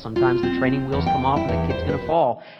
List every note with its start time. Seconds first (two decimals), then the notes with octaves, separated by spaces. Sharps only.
0.16 F4
0.43 C4
0.92 E2
1.06 G5
1.36 E4
1.48 E2
1.70 C5
1.89 B4